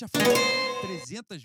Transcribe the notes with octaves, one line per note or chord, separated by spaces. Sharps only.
D4
G#3
B3
C#5
C5